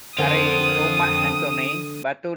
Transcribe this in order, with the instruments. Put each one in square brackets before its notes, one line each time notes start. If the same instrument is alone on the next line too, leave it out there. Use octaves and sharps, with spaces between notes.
[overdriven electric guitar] F2 F4 [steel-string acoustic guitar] D3 [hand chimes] A#4 C5 F#5 [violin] D#6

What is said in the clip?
Hari rumah Antoni, Batu